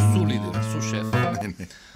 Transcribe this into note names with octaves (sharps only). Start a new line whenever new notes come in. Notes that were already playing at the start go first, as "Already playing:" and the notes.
Already playing: G#2
A2
B2
F3